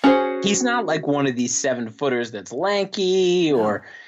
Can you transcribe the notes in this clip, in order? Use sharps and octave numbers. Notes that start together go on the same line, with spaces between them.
C#4 F#4 G#4 A#4 C5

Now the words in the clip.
He's not like one of these seven footers that's lanky or